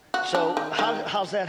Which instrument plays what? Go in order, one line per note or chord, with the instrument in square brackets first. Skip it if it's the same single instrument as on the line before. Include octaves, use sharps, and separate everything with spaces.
[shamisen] F#4
D4
D#3
D#3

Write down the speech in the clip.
so how, how's that